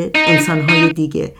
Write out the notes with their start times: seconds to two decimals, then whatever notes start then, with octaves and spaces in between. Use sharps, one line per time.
0.15 D#4
0.69 D#4